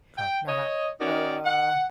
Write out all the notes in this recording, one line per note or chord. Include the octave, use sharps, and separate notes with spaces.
G5
C#5 D#5
C#4 D#4 F#4 A#4 D5
F#5